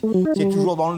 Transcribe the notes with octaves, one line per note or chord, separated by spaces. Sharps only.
A3
F#3
D#4
G3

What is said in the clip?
C'est- toujours dans le